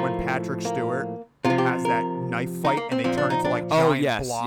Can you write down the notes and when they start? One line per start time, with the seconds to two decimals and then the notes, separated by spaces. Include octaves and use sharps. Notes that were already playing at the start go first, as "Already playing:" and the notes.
Already playing: A2 F3 A#3
0.65 A#3
1.45 C3 F4
1.50 F3
1.58 G4
1.85 A#4
2.65 D#4
2.77 A#3
2.92 C4
3.04 A#2 F3 C4
3.18 D4
3.30 D#4
3.45 D4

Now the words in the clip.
when Patrick Stewart has that knife fight and they turn into like Oh, giant yes, blocks.